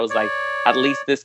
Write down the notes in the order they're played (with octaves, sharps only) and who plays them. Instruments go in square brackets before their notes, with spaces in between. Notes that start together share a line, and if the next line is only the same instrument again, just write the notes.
[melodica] C#5 D5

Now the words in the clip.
was like, at least this